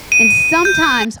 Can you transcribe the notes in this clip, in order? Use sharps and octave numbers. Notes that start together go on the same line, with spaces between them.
D#7
G6